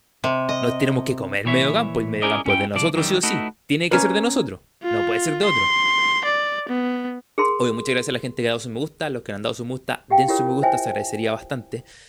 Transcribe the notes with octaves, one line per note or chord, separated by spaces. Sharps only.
C3
D#5
A#2 E3 C#5 E5
C#4 E4 G#4 A#4 D5 D#5
C#4 E4 G5
C2 F3 D5
F#2 D#3 E3 G3
A3 D#4 E4 F#4 B4
A#3 C#4 A#4 B4
F4
C6
D5
B3
G#4 A#4 C6
G4 F5 G5
E4 F4 G4 A#4 C#5
C5 C#5 E5 G5 G#5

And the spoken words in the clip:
Nos tenemos que comer el medio campo. El medio campo es de nosotros, sí o sí. Tiene que ser de nosotros. No puede ser de otro. Obvio, muchas gracias a la gente que ha dado su me gusta. Los que han dado su me gusta, den su me gusta, se agradecería bastante.